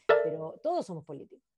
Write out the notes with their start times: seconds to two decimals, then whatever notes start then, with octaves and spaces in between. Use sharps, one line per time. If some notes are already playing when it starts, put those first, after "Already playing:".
0.09 A4 A#4 D5 E5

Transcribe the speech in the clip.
pero todos somos políticos.